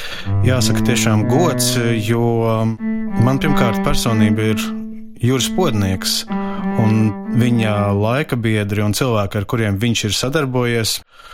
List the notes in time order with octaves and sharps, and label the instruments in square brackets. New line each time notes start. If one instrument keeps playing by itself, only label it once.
[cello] G2
A2
B2
A3
G3
G3
A3
A3
A3
G3
G3
A3
G3